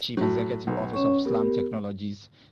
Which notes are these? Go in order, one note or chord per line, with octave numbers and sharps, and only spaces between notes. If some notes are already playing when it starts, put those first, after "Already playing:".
A2 F#3
B1
C#4 C#5 C#6
B3 G4 A#4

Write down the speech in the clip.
Chief Executive Officer of SLAM Technologies